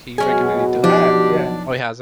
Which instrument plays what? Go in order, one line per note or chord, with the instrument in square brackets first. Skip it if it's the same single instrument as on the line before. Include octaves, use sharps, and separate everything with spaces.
[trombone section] B2 F#3 [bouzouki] G#3 C#4 G#5 [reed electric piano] G#4
[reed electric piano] F3 D#4 [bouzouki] D4 [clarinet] G4